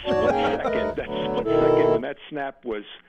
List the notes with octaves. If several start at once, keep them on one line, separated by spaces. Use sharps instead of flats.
E2 G#2 F#4 C#5 D5 A5
G#2 A#3 C#4 G#4 G5 G#5
D#2 A3 A#4 B4 D#5
D3 F#3 A3 B3
B2 D#3 E4 A4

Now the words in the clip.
That split second. That split second when that snap was